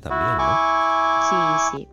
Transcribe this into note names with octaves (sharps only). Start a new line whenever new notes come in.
E4 F#4
E4 G#5 C#6 D6